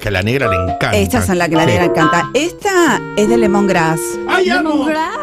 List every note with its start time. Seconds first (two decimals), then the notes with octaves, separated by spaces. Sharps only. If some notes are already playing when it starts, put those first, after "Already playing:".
0.43 A#4 E5 D6 E6
0.69 F5
1.54 B4 D#5 F5 A5 D#6 F#7
1.80 F4 F#4 A#4 C#5 E5
2.00 C6 D6 E6 G6 G#6 F#7
2.80 A#4
3.27 F4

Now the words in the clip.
que a la negra le encantan. estas son las que la Sí. negra canta. Esta es de lemongrass. ¡Ay! Lemongrass.